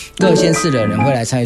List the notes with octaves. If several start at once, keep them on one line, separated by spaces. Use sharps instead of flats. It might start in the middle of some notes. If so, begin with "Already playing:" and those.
E3 F#3 A#3 A4 A5 G6
D#4 E4 A4 C#5 D5
D#6 B6 D7
F2 A2
C4 G#5 D7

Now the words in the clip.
各县市的人会来参与。